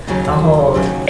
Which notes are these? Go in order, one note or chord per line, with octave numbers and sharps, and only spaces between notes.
D#2 C#3 F#3 D#4
D#2 C#3 F#3